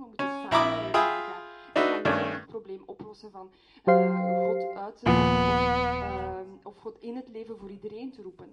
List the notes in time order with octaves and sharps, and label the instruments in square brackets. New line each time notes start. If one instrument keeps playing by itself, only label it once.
[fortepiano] C#4
A#1 E4 A#5 B5 D6 D#6
F4 G#4 E5 G5 B5 D#6
D4 D#4 F#4 B4 E5
G2 D#3 A3 C#4 D4
[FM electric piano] F#3 G4 C5 F5 C7
[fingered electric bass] D#1 F3 [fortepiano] A#2 [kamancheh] B3